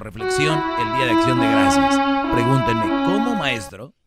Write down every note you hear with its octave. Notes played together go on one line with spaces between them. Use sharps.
F#4
E4
E4
C#4
E4
C#4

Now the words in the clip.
reflexión el Día de Acción de Gracias. Pregúntenme, ¿cómo maestro?